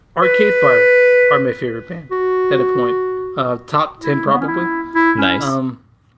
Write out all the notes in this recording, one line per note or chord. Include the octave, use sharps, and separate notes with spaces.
B4
F#4
E4
G#3
B3
C#4
E4
E4
C#4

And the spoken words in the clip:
Arcade Fire are my favorite band at a point. Uh, top 10 probably. Nice. Um,